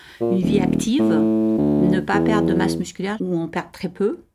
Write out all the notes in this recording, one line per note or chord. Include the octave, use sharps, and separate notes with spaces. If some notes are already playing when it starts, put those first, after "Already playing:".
A#2
D#1
A2
D2
E2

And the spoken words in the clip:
une vie active, ne pas perdre de masse musculaire ou en perdre très peu